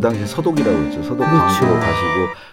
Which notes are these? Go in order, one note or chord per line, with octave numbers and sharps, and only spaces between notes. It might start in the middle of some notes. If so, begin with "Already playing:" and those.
C3 C4
A#3 C4 D4
G4 G5 A5
F#3 E4 D#5
B4 C5 A#5 D6